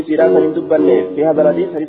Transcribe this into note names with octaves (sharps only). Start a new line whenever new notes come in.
F#2
F#2
F2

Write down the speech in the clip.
إسيرا سندبن في هذا الحديث حديث